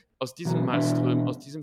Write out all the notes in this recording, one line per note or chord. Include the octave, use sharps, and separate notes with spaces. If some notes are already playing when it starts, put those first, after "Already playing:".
B2 E3 F#3
B2 E3 D4 E5